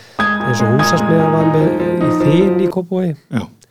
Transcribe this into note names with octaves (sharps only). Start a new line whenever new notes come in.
G#3 D#6 G#6
A#2
G#3
A#2 D#6 G#6
G#3
A#2
D#4
F3
F3
D#4
F3
F3